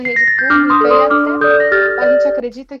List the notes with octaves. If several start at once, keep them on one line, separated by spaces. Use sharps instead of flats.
C7
A#6
A6
G6
D4 D6 F6
C6 D#6
A4 D5
C6 D#6
D4 D6 F6
A4 D5 D#6 G6
A#6
G4 F6 A6
D5